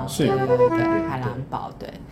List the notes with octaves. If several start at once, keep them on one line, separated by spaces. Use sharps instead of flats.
G4
G4
B4
B4
E4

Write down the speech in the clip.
宝是对对对海蓝宝，对，